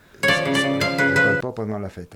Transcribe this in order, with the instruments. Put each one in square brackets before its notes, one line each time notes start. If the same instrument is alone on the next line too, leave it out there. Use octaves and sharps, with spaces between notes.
[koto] C#5
F3 D5
C#3
D5
C#3
F3 F5
C#3 B4
F3 B4